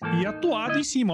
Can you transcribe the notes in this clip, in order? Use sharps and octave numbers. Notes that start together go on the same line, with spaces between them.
G#2 E3 A#3 A4
D#4
D2 E4 D#5